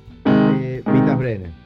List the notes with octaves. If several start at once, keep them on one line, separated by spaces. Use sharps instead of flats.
C3 D#3 G#3
C3 D#3 G#3